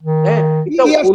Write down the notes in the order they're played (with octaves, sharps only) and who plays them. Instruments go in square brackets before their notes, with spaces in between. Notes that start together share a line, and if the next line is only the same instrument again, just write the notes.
[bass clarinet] D#3